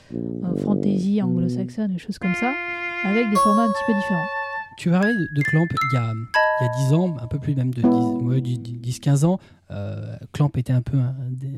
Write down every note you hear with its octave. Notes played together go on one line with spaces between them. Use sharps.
A#1
G1
B2
F4
C#5
A5
G#6
A6 C7
E6 C7
D#5 A5 B5 G#6
G#3 B3 E4